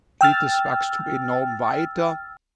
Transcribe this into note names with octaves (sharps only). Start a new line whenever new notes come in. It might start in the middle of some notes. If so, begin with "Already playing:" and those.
G5 E6 F6 A6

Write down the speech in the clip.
geht das Wachstum enorm weiter